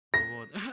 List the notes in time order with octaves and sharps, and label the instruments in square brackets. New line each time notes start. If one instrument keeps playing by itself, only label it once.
[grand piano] A#6